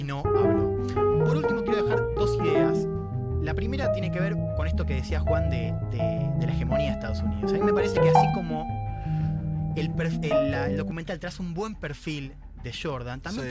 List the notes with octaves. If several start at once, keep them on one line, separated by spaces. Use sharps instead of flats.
G2 G#4
G4
G3 E4
G4
G2
B3
G2 G#4
D#3
A#4
G2
A#4
G#3
A#3 G#4
A#2
A#4
A#1
G#4
A#2
G#3 G#4
G4
E4
E3
G4
G#3
G2
B2
E2
E1
G3
G#2 D#5
E3
E3
G#2
D#2
G#3
G#3
D#2
G#2 E5
E3
G#2
G#2
E3 E5
C#3
E3
C#2
G#3 E5
G#3
E2
G#3
G3 G4
G2 G#4
G2 A#4
D#3 B4
G3 G5
A#3
A#3
G#2
G#1
D#3
G2
D#3
G2
E3
E3
A#3
C#4 D#5
G2
B4
G3